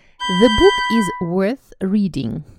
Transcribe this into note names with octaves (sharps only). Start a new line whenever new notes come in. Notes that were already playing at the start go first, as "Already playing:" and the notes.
B5 G6